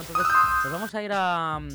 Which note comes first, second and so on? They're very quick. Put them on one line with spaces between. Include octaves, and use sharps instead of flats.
D#6 F#6 E6 G6 C6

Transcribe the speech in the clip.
Entonces nos vamos a ir a,